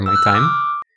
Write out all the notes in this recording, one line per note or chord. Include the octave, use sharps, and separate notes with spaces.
E6
F#6
F6
D6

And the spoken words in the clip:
my time.